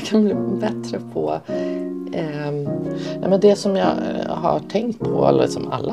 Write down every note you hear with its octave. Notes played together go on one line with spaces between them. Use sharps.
B2 A#3 F4 C#5
F#3 C#4 F4 D#5
D#3 F#3 C#4 F4 D#5
C#5
D#5
C#5
B4
C#5
F#3 A#3 D#4 B4
C#3 F3 G#3 A#4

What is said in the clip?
kan bli bättre på eh, nej, men Det som jag eh, har tänkt på, eller som alla